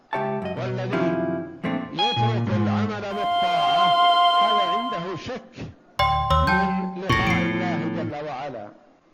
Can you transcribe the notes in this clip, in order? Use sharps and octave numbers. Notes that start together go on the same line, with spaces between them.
C#2 D3 G4 C#5 E5 A5
F#2 D#5
B2
F#2 C3 D#3 F3 C#4 E4
F2 A#2 A3 C4 D4
G#5
A#2
G#2
F5 C6
D1 D5 G5 C6
D#2 C#5 C6 E6
F#3 G5 A5 G6
F1 A#1 F2 A2 C#6 A#6
F3 B3 C7 D7